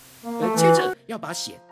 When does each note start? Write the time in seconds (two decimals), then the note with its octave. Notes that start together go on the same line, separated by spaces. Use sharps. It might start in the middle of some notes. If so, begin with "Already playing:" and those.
0.25 A#3
0.42 A3
0.56 E3
0.76 F#4